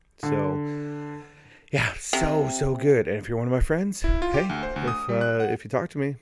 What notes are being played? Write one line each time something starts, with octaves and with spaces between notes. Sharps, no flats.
D3
C3
E4
F4
G4
D2
C5
D2
D#6
G3
F#6
F#5